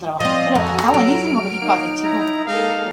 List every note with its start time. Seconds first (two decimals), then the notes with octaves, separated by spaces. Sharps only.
0.20 F3 C4 C5 D5 D#5 F5
0.55 F2 F#4 A4 G#5 A#5
0.94 F#3 F6 D7
1.61 A#3 D#4
2.04 E4 A#5
2.47 G#3 A#3 D#4 A4 F5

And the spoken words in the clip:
trabajo. Pero está buenísimo que les pase, chicos, que